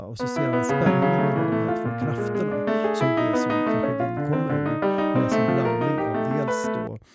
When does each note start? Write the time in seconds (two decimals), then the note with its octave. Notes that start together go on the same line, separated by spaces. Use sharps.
0.19 B3
0.36 E4
0.53 B3
0.69 C#3
0.86 F#3
1.02 C#3
1.18 A3
1.36 E3
1.52 A3
1.68 F4
1.85 A#2
2.01 A#2
2.18 G#3
2.35 G#3
2.51 D4
2.67 A3
2.84 G#4
3.01 E4
3.17 D#4
3.33 B3
3.50 D#4
3.66 A3
3.83 C#4
4.00 F4
4.17 D3
4.33 C4
4.50 D3
4.66 D#4
4.82 G3
4.98 D#4
5.15 C4
5.32 A3
5.48 F3
5.65 A#4
5.81 D#4
5.98 G4
6.14 A3
6.31 A3
6.48 B4
6.64 A3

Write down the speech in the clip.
Och så ser han spänningen mellan de här två krafterna som det som tragedin kommer ur med sin blandning av dels då